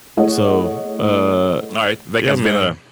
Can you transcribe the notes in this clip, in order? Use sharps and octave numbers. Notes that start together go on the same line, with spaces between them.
A3 E4 G#4 C#5 D#5 F#5